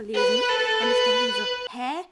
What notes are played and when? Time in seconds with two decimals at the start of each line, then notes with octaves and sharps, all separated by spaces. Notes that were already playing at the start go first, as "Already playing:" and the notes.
0.15 B4
0.49 A4
0.82 B4